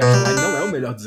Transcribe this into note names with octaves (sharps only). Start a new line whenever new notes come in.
B2
G3
G3
D4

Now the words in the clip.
Art Online não é o melhor dos